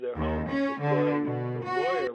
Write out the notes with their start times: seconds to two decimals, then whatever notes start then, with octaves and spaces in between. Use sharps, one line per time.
0.16 D#2
0.48 C#4
0.81 D3
1.24 B2
1.66 F#4